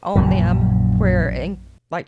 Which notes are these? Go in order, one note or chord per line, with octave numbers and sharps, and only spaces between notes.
A#1 F#2 A#2 C#3